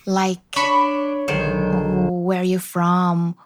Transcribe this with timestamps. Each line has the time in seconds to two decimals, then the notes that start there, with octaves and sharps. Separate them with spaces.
0.56 D4 C#5 B5 C#6
1.28 B1 D3 D#3 G#3 C5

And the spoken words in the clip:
Like, oh, where are you from?